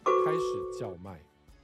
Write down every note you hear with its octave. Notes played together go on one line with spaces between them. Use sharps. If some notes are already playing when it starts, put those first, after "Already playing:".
F#4 A4 B4 C5 C#6 D6